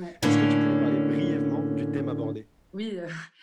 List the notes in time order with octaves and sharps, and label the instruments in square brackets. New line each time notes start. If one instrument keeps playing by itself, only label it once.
[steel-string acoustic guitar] A2 D3 A#3 C#4